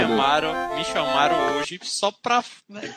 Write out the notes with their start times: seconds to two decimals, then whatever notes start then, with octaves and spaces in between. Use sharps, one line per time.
0.01 A4 F5
0.10 G5
0.18 C4 F5
0.35 C4 A5
0.45 F5
0.53 F4 G5
0.70 A4 E5
0.87 C4
1.04 C4 A5
1.15 G5
1.21 F4 F5
1.30 E5
1.38 A4 D5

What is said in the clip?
chamaram, me chamaram hoje só pra né,